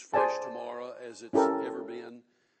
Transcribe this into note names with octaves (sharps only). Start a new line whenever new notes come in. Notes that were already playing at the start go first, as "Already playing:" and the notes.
G#4 C5 D5 G#5 A5
C#4 E4 G4 A4 A#4